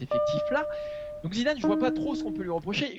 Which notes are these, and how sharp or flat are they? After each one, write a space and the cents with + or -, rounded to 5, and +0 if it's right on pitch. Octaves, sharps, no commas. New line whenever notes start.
D5 +30
D#4 +5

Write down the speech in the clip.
effectif-là. Donc Zidane, je vois pas trop ce qu'on peut lui reprocher.